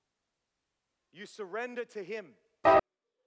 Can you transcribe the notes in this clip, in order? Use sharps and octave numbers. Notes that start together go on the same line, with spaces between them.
E4 G4 D#5 E5